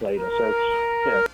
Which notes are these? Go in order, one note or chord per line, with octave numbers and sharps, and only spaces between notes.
A#4